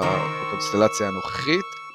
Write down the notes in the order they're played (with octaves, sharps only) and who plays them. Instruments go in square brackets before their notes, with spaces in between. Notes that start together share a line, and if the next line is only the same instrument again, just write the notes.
[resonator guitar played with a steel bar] D#3 A#4 C5 [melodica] C#6 E6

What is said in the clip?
בקונסטלציה הנוכחית,